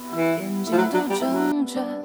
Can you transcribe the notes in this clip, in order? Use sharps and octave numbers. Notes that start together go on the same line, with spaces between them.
E3
F3
F#3
F#3
G3
F#3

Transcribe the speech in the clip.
眼睛都睁着，